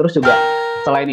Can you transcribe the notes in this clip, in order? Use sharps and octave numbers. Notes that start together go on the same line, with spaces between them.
A#4 G5 F6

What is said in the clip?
Terus juga selain